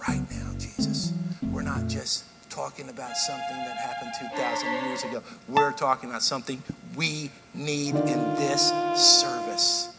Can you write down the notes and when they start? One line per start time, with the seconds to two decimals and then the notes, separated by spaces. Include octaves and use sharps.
0.08 C2 C#3 F#3 B3
0.31 F#1
0.79 D3 G#3 A3 C4
0.99 E3 F#3
1.42 F#1 F2 A3 C4
1.75 F2 A#2 A3
3.06 F5 G#5
4.33 D4 C5 C#5 A#5 C6 B6
5.57 A5
7.92 D3 D#3 F4 D5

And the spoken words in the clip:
Right now, Jesus. We're not just talking about something that happened 2,000 years ago. We're talking about something we need in this service.